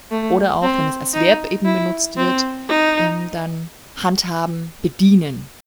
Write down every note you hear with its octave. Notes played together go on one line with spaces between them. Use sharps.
A3
C4
D#4
E4
C4
D#4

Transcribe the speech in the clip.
oder auch, wenn es als Verb eben benutzt wird, ähm, dann handhaben, bedienen.